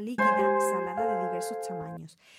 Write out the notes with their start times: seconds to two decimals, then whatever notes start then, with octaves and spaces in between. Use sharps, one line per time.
0.18 G#3 C5 G#5
0.39 G4
0.97 A4 F5